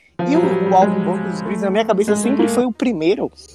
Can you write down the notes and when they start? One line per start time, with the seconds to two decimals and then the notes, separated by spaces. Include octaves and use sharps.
0.19 F3
0.35 F#3
0.43 G3
0.51 F#3
0.66 G3
0.82 G#3
1.45 A3
2.08 G#3
2.24 A3
2.39 A#3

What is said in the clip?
E o, o álbum Banco dos Beatles, na minha cabeça, sempre foi o primeiro,